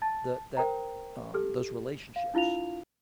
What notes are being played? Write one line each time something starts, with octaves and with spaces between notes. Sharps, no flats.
A5 A6
A#4 C5 G5 A#5
G4 A4 F6
F5
D4 E4 F4 F5 F7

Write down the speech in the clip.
the that um, those relationships.